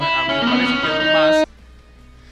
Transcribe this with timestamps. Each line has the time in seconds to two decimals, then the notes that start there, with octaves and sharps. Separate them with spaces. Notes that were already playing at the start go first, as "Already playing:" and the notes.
Already playing: E4
0.29 C#4
0.42 A#3
0.47 B3
0.65 C#4
0.83 D#4
1.00 D#4